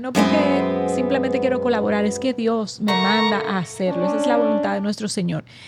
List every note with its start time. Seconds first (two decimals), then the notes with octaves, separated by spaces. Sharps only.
0.15 F#2 G#3 B3 C4
2.88 D3 A3 A#3 A#5 C#6
3.88 C#4 D4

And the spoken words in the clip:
No porque simplemente quiero colaborar, es que Dios me manda a hacerlo. Esa es la voluntad de nuestro Señor.